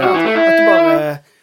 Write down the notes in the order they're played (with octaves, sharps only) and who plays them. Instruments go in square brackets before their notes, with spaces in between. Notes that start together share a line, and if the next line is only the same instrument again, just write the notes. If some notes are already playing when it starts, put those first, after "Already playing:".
[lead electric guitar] F#4
E3
A3
E4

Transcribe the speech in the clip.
Ja. At, at du bare